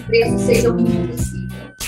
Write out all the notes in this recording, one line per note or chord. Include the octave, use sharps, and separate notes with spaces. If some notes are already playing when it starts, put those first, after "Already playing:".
C2 B2 G3 B3 E4
F3